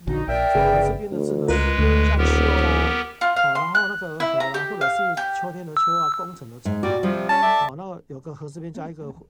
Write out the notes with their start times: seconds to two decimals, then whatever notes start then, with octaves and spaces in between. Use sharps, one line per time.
0.07 A#1 D3 D#4 F#4
0.28 A#1 A#4 D5 E5 G5
0.55 G1 C#3 G#4 B4
1.11 D2
1.48 C#2 G#3 F4 A#4 B4
1.78 D2 A3
2.18 D#1 B3 G4 A#4
3.21 F4
3.36 F5
3.55 C6
3.75 F#6
4.20 E4
4.40 A#5
4.54 G4
4.81 F5
5.17 G4
5.77 E6
6.65 G#2
6.83 A#2 G3 F#4 D5
7.03 C3 F3 G3
7.29 C#4 A5
7.43 A4 D5 E5